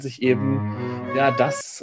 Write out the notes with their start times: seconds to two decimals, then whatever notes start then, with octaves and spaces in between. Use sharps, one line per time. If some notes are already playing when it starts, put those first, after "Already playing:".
0.25 G#2
0.76 B2
1.06 C#5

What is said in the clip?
sich eben ja das,